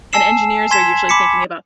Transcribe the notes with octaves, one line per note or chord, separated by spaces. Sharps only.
G#5 A5 E6 C7 E7
G#5 C6 G#6 B6 E7
B5 D6 B6 C#7